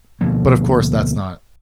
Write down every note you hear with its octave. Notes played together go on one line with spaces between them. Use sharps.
D2 B2 F3 A#3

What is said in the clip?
but of course that's not